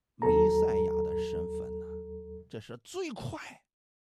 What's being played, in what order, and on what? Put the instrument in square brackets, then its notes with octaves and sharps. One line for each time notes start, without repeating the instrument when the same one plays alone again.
[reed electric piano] D#2 F#3 A4 A#5